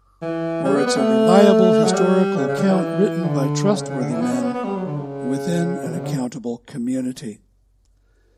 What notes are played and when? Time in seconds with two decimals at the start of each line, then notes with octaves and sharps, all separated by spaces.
0.22 E3
0.65 G3
0.75 B3
0.87 B3
0.97 A3
1.84 F#3
1.94 G3
2.37 C#3
2.48 C#3
2.59 G3
2.70 E3
3.24 D3
3.67 C#3
3.78 C#3
3.89 C#3
3.99 D3
4.11 E3
4.21 B3
4.32 C#4
4.43 B3
4.54 B3
4.64 G3
4.76 F#3
4.86 D3
4.97 C#3
5.83 B2
5.94 C#3
6.04 D3